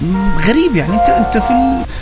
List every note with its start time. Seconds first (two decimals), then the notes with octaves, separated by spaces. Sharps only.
0.14 A#4
0.87 C5 D5 F5
1.04 D4 F#4 F#5 A5
1.39 A#3 G#4